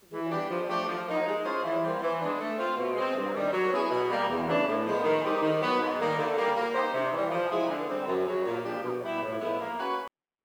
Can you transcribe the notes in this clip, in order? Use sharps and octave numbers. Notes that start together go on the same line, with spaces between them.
E3
G3 B3 D4 G4
F3
A3 D4 G4
F3
A#3 D#4
G#3
C#4 F4 G#4 C5
E3
G3 C4 F4
E3
G#3 B3 D4
A3
C4 F4
B2
G#3 C4
G2
D#3 G3
F#3
B3 E4 G#4
B2
G3 A#3
E2
C#3 E3 A3 D4
A2
F3 G#3 B3
D#3
G3 C4 D#4 G4
D#3
F#3 B3
G#2
D#3 G3 A#3
D3
G3 A#3
A#3
D#4 G4 C5
C3
E3 G3
F3
G#3 C4 E4 G#4
D3
G3 C4
F#2
C#3 F#3
A#2
F3 A#3 D4 G4
B2
G3 B3 E4
A2
F3 G#3 B3 E4
A#3
C#4 F#4 B4